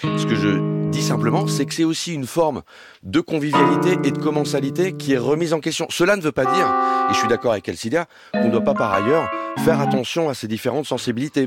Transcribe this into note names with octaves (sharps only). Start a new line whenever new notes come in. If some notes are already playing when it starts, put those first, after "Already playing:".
D#3 G#3
D3 F3 D#4 A#4 C#5 B5
C4 F#4 G4
G#3 A#3 B4 D#5 F5
C6 F6
C#5 E5
E4
C#3 A3 C#4 A#5
G#3 G5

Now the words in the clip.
ce que je dis simplement, c'est que c'est aussi une forme de convivialité et de commensalité qui est remise en question. Cela ne veut pas dire, et je suis d'accord avec Elcidia, qu'on ne doit pas par ailleurs faire attention à ces différentes sensibilités.